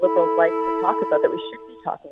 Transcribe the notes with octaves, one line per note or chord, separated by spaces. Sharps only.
E4 A4 B5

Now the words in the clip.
Liberals like to talk about that we should be talking